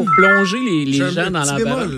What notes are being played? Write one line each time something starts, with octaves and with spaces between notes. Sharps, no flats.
E6
C7
F6
A6
C#6